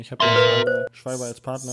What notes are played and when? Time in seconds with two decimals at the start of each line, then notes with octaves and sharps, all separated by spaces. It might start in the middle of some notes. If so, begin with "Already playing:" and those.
0.20 A#4 E5 C6
0.36 B4
0.67 C5